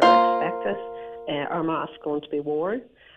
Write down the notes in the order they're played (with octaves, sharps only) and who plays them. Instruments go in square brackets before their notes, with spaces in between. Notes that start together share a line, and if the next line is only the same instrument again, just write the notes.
[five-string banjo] A#3 F4 C5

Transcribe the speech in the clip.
are expected, uh, are masks going to be worn,